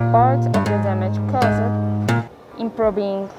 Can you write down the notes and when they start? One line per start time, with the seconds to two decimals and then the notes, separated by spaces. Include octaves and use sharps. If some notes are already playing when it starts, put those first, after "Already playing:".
Already playing: A#2
0.54 G2
0.66 G#2
1.42 G#2
2.09 A#2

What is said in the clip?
part of the damage caused, improving